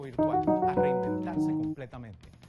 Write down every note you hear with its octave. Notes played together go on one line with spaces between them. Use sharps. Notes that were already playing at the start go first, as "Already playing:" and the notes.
D#3 D#4
F#4
F#3 D#4
F#4
F#3 B4
G#2
D#3